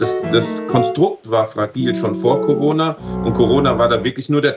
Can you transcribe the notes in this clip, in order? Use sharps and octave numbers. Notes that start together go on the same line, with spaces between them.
F#4 A4 D#5 F#5
A#2 E3 A3 A#3
A3 D#4 A#4
F#4 A4 F5
F#3 E4
G#4 A4
A3 F4 G4
B1 F2